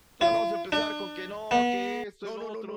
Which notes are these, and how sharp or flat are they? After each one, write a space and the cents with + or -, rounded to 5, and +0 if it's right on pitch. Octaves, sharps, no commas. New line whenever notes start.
F4 -45
D4 +30
B3 -30